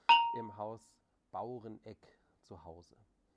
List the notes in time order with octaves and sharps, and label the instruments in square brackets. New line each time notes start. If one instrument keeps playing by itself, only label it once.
[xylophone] A#5 F7 F#7